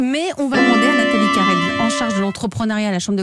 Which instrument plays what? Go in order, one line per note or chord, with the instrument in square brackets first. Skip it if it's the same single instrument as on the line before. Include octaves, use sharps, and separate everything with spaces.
[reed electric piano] G#3 B3 F4 [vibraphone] C#4 [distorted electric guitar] D5 [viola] E5 C6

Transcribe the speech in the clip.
Mais on va demander à Nathalie Carré, en charge de l'entrepreneuriat à la Chambre de